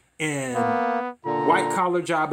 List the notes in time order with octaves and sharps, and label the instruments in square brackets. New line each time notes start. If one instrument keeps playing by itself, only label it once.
[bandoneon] A#3 [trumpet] B3
[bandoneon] A#2 D3 [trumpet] A#5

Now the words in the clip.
in white collar job.